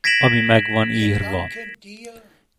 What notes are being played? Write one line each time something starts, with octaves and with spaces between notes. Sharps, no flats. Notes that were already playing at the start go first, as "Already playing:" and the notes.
G#6 A#6 B6 D7 E7 F#7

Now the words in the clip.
ami meg van írva.